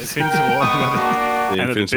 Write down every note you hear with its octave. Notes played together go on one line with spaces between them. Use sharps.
A#4 G5
G#3 B3 C#6 D#6
A#3 D4 F#4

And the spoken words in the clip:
Infinity War, var det? Det er Han er det Infinity bedste.